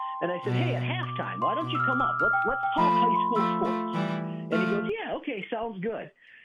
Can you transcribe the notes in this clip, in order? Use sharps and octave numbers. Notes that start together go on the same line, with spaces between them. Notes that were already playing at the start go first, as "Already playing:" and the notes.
Already playing: G5 A5 C6
B2
D6
D6
C6
B2 D6
E6
F6
D6
E6
F6
G5
G5
F3 A3 B5
B5
C6
F3 A3 E6
F3 A3
E3 G3
F3 A3 F6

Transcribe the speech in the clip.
And I said, "Hey, at halftime, why don't you come up? Let's let's talk high school sports." And he goes, "Yeah, okay, sounds good."